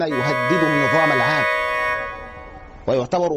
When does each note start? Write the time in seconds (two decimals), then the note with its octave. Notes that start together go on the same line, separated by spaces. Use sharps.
0.10 B4 C#5 D#5